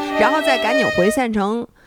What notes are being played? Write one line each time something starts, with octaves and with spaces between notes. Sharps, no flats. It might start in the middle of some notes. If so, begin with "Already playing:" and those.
Already playing: D4 G4
D#5
E5
D#5